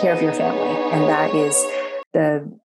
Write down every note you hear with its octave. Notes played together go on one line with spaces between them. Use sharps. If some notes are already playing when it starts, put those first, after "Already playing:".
Already playing: B3 D#4 G#4 D#5
C#5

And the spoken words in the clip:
care of your family. And that is the